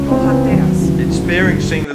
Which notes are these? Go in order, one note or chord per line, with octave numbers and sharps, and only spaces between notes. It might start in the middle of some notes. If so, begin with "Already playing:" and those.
Already playing: C#2 C#4
C4
C#3 E3
B3
D#2 F#3
C#3 E3
A1
G2 D3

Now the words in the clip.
Boha teraz. experiencing the